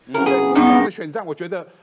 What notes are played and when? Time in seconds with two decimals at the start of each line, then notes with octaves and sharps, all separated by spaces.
0.14 C#3 E3 F#3 A#4
0.26 G#4
0.55 G2 B3 D#4